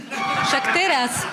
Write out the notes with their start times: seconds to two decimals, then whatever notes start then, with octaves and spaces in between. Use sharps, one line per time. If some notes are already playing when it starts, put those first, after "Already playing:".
0.15 G5 C#6 D6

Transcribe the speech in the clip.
Však teraz.